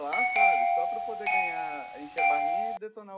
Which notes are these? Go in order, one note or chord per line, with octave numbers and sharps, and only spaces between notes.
F#5
F5 G5
F#5 G#5
F5 G5